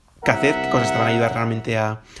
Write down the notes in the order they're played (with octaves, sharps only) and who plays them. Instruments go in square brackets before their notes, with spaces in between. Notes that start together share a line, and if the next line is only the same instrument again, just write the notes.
[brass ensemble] C2 A#4 E5 F#5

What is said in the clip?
hacer, qué cosas te van a ayudar realmente a,